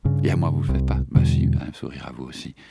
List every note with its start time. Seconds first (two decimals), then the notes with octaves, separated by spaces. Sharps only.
0.05 G2 C#3
0.69 C2
1.15 E2 B2 D3 G3